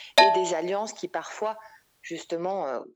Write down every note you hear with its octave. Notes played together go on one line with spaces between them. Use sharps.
D5 E5 A5